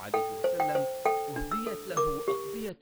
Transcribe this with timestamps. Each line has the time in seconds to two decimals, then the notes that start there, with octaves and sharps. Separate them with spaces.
0.14 A4 G5
0.44 C5
0.60 G5
0.75 C5
1.05 A4 G5
1.36 D4
1.51 E6
1.67 A4
1.97 A#4 D6
2.28 G4